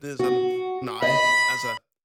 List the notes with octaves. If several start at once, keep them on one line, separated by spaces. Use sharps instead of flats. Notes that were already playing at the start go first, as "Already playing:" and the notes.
F#4
D#5 B5